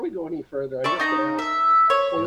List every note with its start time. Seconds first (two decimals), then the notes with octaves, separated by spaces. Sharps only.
0.84 D5 E5 C#6
1.00 D#4 A#5
1.39 E5
1.90 C#5